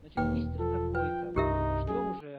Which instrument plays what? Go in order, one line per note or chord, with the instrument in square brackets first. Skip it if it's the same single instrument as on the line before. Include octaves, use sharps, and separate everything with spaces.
[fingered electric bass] E1 [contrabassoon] D#2 [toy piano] B4 G5
[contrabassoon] F3 [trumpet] A4
[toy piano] B4 [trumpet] G5
[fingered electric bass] C2 G2 [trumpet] D#4 [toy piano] G4 A#4 E5
[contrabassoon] F#2 [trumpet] G#4